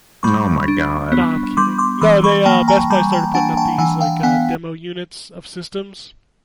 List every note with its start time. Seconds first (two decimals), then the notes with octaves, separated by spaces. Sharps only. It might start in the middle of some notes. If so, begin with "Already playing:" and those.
0.23 G3 B5 C#6
0.68 D4
1.12 B3
1.57 G3 C6 D6
1.78 C6 D6
2.01 E3 C6 D6
2.24 B5 C#6
2.45 A#3 G5 A5
2.68 G#5 A#5
2.90 G3 A5 B5
3.12 G5 A5
3.34 D4 F#5 G#5
3.57 G5 A5
3.78 E3 F#5 G#5
4.01 F5 G5
4.23 B3 F#5 G#5